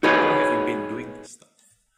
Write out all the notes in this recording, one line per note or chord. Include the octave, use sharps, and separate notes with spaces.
D#4 F#4 G#4 B4 C#5 D#5